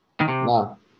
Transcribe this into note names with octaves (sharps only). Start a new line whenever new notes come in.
D#3
C3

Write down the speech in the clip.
No,